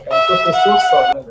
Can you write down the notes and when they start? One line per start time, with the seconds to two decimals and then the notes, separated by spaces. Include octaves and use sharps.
0.12 E5
0.56 F#5